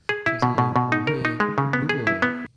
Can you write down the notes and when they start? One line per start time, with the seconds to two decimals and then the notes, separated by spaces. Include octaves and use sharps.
0.09 G#4
0.26 E4
0.42 B2
0.58 B2
0.76 B2
0.92 D#4
1.07 A#4
1.25 D#4
1.40 G#3
1.58 C#3
1.73 B3
1.89 G#4
2.07 E4
2.22 B3